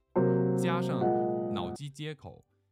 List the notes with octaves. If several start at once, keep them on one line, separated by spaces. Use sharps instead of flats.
C3 F#3 A#3 C5
A#2 G#3 F#5